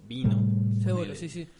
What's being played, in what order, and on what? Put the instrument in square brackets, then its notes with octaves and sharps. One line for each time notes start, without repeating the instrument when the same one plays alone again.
[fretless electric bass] A2 C3 G3 A3